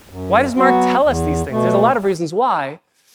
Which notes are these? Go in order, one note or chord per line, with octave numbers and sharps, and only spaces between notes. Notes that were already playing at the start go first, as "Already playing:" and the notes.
F#2
F#3 B3 F#4
E2
B2 A3